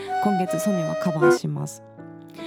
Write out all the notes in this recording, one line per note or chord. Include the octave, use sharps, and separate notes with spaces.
F#5
D#5
B3 F4